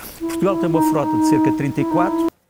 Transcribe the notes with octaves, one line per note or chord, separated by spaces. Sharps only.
E4
E4
E4
D#4
D#4
E4
D#4
E4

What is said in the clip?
Portugal tem uma frota de cerca de 34,